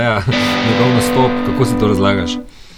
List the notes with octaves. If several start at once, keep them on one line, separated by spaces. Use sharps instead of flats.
B3 D4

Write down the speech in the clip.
ja, njegov nastop, kako si to razlagaš?